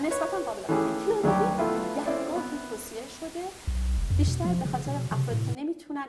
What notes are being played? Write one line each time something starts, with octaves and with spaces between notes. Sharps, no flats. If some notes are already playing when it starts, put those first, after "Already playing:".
B4 C#5
E3 A3 C#4 G4 G#4
D2 F#3 G3 G4
A3 B3 E4 F4 B4
C4 C#4 E4 D5
B3
B1
F1
F2
B2
F3
C#3
B2
C3
A2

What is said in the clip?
نسبتا قابل قبوله. کلونیدین گهگاهی توصیه شده بیشتر به خاطر افرادی که نمی‌تونن